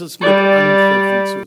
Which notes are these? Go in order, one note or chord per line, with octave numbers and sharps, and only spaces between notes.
G3 D5